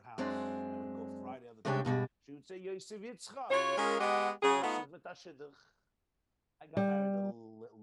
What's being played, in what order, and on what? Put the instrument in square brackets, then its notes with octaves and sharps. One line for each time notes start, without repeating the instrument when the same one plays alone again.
[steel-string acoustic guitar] F#2 G#3 C4 D4
C3 G3 G#3 C#4 D4 G5
G2 B2 G3 G#3
[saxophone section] C#3 F4 F#4 C#5
G#3 C#4 F4 G#4 A#4
G#3 B3 G4 G#4 D#5 F#5
C#3 F#3 G#4
A3 B3 D#4 F4 F#4
[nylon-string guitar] G3